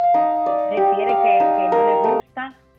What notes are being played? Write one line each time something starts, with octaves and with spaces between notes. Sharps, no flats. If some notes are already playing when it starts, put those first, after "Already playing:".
Already playing: F5
D#4
D5
G4
F5
D#4
A#4
A3